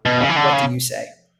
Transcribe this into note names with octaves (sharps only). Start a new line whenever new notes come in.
B2
C#3
E3
D3
C#3